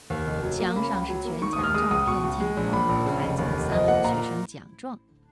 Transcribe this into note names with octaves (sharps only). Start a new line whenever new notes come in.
D#2
F1
F#3
A#3
C#3 B5
C#2
F#3
A#3
D#3 C#6
D#6
D#2
F6
G#3 D#6
C#2 D#6
B2 C#6
C#2
G#3
A#1
A#2 B5
A#1
C#3
F1
D#2
F1
F3 D#5
A#3 F#5
A#2 A#5